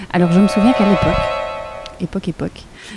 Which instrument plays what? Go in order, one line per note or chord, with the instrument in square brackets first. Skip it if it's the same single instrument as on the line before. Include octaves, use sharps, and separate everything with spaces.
[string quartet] C5 C#5 D#5 E5 F#5 A5